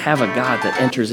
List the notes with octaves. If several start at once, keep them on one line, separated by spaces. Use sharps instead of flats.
A3 D4 G4 B5
D4 G4
A5
F#4 A4 A#5